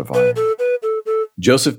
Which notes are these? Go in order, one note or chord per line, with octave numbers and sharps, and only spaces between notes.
B4
A4
B4
A4
A4